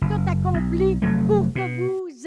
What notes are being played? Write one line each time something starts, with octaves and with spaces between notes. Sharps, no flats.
F#1
B1
F1 F#3 A3
B2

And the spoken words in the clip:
tout accompli pour que vous